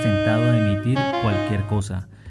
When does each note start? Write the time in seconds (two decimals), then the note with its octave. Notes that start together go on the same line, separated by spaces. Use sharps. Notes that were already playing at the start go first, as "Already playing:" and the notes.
Already playing: D#4
0.96 C#4
1.13 F4
1.31 D#4